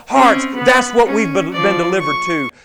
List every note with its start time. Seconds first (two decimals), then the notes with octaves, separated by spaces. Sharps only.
0.13 C4 C#4
0.53 B3 B5
1.06 C#4
1.52 F3 D5
2.00 C#6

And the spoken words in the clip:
hearts. That's what we've been delivered to